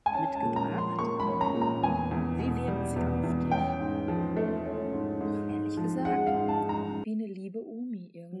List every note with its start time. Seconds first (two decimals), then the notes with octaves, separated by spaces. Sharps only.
0.06 G#5
0.13 C#4 A5
0.35 A5
0.43 A#2
0.56 A#5
0.70 F3
0.78 C6
0.99 A#3 C#6
1.20 B5
1.27 C#4
1.41 A#5
1.54 A#2
1.62 A#5
1.83 E2 G#5
2.11 E2
2.39 B2
2.68 G3
2.96 E2
3.24 E2
3.51 C#4 G5
3.80 G#2
4.08 F3
4.37 A3
4.65 C#4
4.93 G#2
5.20 G#2
5.49 G#2
5.77 F3
6.05 G#3 F#5
6.27 F5
6.34 G#2
6.48 A5
6.62 G#2
6.69 A#5